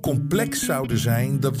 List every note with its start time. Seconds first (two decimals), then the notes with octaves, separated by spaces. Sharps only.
0.05 D3 C#4
0.35 C#4
0.48 D3
0.63 B3
0.84 B3
0.90 D3 A3
1.11 F#3
1.19 G3
1.33 D3